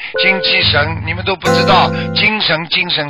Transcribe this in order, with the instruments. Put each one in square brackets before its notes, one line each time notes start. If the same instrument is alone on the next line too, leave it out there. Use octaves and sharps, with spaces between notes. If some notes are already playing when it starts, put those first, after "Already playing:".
[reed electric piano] A4 C5 F#6
E2 G#2
[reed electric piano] G2 E3 A3 [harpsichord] C4 F4 B4